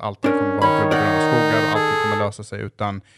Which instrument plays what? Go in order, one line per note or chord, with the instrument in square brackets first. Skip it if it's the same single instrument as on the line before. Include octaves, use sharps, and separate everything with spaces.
[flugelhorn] C#4 [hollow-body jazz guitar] D4 A#4
[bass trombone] D#3 [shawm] C#4 [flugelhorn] C#5 [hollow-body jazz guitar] B5
[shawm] D#4 [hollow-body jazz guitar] A#4 D5 F#5
[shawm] G#4 [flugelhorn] A4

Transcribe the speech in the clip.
allting kommer vara guld och gröna skogar och allting kommer lösa sig, utan